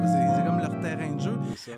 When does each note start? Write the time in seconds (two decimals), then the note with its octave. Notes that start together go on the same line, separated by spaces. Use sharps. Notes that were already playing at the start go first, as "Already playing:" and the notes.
Already playing: G#2 F3 G#3 C#5 F5
0.27 A#2 G3 A#3 C#4
0.72 E5 G5
1.18 C#3 G3 C#4